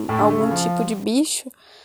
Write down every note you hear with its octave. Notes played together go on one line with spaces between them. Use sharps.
A2
D3
A3
C#3
F3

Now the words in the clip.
algum tipo de bicho,